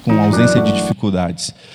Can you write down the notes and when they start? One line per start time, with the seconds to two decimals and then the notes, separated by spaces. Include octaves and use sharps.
0.09 E3 D#4
0.33 F#2 D4
0.57 A3 F#4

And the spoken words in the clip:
com ausência de dificuldades.